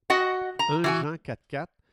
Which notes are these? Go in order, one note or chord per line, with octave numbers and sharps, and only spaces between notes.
F#4 D#5 F#5
A#5
E3 F#4 G#5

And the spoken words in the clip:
1 Jean 4.4,